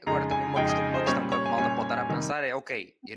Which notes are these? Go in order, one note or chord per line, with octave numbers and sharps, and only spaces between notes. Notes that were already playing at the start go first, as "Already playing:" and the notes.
F2 C#3 G#3 D#4 A#5
G#5
F2 C#3 G#3 D#4 G5
D#5
C5
A#2 G3 C#4 C#5
C#5
G#5
A#2 G3 C#4 G#5
C3 D#3 G3